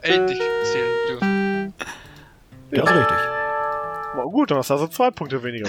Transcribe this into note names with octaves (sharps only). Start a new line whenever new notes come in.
F#3 F#4
A#4
G3 G4
A4 D5 G#5 A5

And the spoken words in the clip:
Elton nicht zählen dürfen. Das Ja. ist richtig. Na gut, dann hast du also zwei Punkte weniger.